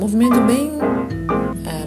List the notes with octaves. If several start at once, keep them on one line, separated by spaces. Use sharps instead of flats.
C6
C2 A#2 G#3 C4 D6
C2 A#2 G#3 C4
A#2 G#3 C4 D6